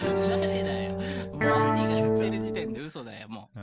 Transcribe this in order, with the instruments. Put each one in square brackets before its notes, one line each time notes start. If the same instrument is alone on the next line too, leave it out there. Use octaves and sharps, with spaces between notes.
[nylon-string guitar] F#2 G3 G4
[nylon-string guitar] A2 D4 [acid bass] A3